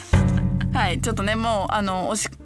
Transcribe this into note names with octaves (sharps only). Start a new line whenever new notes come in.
F1 G2 F#3